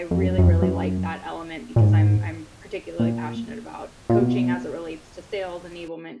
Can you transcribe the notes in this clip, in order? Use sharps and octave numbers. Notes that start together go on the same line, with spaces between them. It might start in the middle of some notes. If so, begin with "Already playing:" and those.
F2
F#2
F#2
F2
F#2
A#2
G#2
A#2
A#2
B2